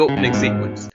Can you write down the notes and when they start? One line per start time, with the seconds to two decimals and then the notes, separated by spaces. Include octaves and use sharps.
0.08 C#3
0.17 G2
0.25 B2
0.34 G#2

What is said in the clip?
opening sequence.